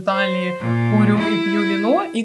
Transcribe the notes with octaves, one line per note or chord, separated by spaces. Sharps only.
C5
A#2
E4